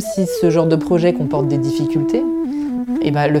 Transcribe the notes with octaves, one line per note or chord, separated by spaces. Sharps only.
E5
D5
B4
A4
B4
D4
A3
B3
D4
G4
E4
B3
D4
B3
B3
E4
D4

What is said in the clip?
si ce genre de projet comporte des difficultés, et ben, le